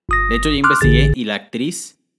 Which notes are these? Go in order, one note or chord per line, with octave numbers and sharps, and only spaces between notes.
G1 D#6 A#6
C6 D6 F6 F#6
A1 D3 G#4 A6